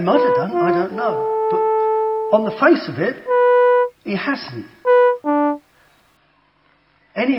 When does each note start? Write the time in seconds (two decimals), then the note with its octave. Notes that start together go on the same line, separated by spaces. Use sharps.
0.13 B4
0.53 F4
0.92 A4
3.28 B4
4.86 B4
5.25 D4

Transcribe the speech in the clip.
might have done, I don't know. But on the face of it, he hasn't. Any